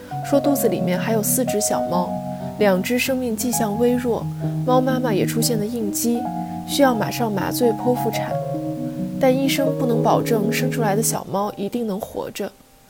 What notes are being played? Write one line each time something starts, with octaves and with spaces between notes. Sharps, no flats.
C#3 F#5
F5
B3 D#5
C#5 F5
G#3
F3
C#3
B3
F#2 D#5 F#5
B3 D#5 F#5
F#3 F5 G#5
C#3
F#2
B3
F2
F2
G#3
D#3 F5 G#5
F2
F2
D#3
D#3
D#4
A#3
D#3
D#3
F#2
D#4
A#3
F#5
F3 F5 G#5
F#2
D#4
A#5
C#3 F5 G#5
C#3
D#4
G#3 F5 G#5
F#5 A#5
C#3
F5 G#5
C#3
D#5 F#5
D#3 C#5 F5
D#4
B3
F#3
D#3
D#4
D#5
D#3 A#4 C#5
D#3 G#4 B4
C#4
A#3 G#4
D#3
D#3